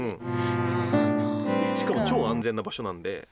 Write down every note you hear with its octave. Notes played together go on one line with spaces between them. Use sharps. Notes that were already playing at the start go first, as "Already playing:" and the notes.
G#2 B2 F3
A2 D4
G3 C4 B4
D#2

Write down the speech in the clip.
う。ん、はあそうですか。しかも超安全な場所なんで。